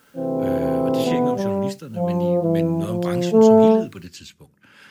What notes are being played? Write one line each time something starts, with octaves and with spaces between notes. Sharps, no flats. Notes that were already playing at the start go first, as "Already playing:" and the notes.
D2 C3 E3 C4
C4
B3
G3
F3
E3
F3
A3